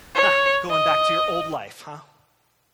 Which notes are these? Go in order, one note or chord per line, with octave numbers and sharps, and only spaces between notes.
C#5
D#5